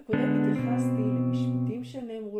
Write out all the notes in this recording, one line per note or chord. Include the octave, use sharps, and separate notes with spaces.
D3 G#3 B3 D4
B2 C4